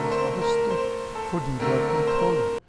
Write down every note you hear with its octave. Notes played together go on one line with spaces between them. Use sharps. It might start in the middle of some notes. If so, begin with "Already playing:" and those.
Already playing: D3 A3 C4 A#4
C5
A#4
C5
A4
D3 A3 C4 A#4
A#4
C5
A#4